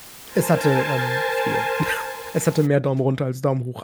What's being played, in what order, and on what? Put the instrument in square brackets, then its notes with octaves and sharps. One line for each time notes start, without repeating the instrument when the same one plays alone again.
[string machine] A#4 C5 G#5 A5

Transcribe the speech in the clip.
Es hatte ähm, viele. es hatte mehr Daumen runter als Daumen hoch.